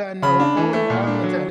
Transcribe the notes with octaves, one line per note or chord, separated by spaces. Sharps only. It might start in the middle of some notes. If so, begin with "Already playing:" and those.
C#3 B5
D4
E3
A3
A#2
D4
F#3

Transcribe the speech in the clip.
أنه قول عامة أهل